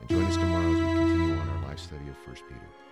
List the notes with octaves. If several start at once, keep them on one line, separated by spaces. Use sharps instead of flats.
F2 E4 B6